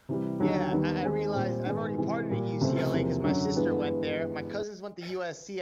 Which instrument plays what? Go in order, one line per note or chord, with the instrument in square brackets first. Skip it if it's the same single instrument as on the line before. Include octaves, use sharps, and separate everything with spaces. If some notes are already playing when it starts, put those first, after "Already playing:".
[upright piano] C3 E3 G3
D#2 D3 F#3
D#2 D#3 G3 B3 D#4
D#2 D#3 G#3 C4
A#2 G3 C4
G#2 D#3 G#3 B3
C3 E3 G#3
A#2 G3 A#3
C#2 C3 F3 A3 C4
E2 C3 F3 A#3
F#2 D3 F#3
G2 E3 G#3 B3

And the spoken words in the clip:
Yeah, I, I realized I've already partied at UCLA because my sister went there. My cousins went to USC.